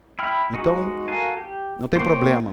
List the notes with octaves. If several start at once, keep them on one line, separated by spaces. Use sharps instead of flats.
E4 G5 B5 F6
G#3 D#4 F#4
F#4 A4 A#4 F5 G#5
G4
A#3 C5 C#5 G5